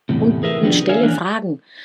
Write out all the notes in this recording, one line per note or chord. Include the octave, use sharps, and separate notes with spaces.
E2 A2 C3
G#4 A#4 B4 E5
D#3 F3 G3 B3 C#4 D4
A#4 C#5 E5 F5 G#5
E3 A#3 D4